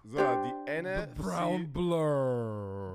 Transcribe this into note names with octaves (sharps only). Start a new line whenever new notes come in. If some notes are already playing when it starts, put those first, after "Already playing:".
D4 G4 C5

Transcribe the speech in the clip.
So, die NFC. The brown blur.